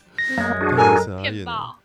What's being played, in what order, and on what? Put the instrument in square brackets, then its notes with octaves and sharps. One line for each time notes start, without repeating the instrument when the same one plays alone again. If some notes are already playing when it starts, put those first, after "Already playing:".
[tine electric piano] A#6
[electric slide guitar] F#2 G#3 [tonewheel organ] A#3
[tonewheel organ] D4 F#4 G#4
[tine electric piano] A4 A#4 A#5 [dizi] G#5